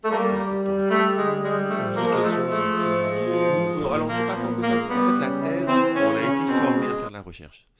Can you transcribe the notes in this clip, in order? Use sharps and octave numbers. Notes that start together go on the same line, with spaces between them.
A3
G3 A#3
G3
G3
G3 A3
D3 G#3
G3 G#3
F3 A3
F3 A#3
G#3
F3 A3
G#3 A3
F3
G#3
F3
G#3
A#2
F3 A#3
A#2 B3
G#3 A#3
G3 B3
C#3
E3
E3 C4
C#3 C#4
C#3 C#4
B2 C4
G#3